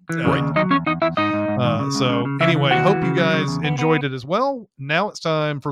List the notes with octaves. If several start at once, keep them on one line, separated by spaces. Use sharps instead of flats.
E3
C#3
D#2
F#3 D#4 D#5
E2 C#4 C#5
E2 D#4 D#5
E2 E4 E5
G#2 D#4 D#5
G#2
G#2
D#3
C#3
C#2
C#3
C#3
C#3 E4 E5
E3
D#2 F#4 F#5
E3
C#3
F#3
C#3
E2
B3
B3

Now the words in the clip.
Right. uh, uh so anyway hope you guys enjoyed it as well now it's time for